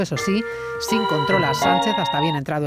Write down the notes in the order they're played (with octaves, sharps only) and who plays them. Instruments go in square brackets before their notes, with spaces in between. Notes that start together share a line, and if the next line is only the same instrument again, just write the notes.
[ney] A#4 [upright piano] D6 A6 C7
[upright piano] G4 [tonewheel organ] B5
[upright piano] F#1 D2 [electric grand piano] B6
[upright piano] C#4 G#5 C#6 [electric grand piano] F5 [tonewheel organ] A#5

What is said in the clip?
eso sí, sin control a Sánchez hasta bien entrado